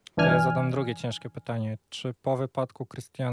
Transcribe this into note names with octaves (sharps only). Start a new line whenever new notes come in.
G1 E3 D4 G#5 F6